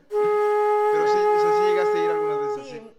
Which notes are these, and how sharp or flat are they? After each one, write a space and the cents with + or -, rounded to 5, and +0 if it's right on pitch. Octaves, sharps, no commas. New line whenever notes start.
G#4 +15